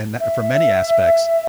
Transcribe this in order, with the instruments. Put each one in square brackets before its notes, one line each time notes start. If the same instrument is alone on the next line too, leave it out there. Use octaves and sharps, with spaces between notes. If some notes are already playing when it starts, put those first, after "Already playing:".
[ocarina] E5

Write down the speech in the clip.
and from many aspects,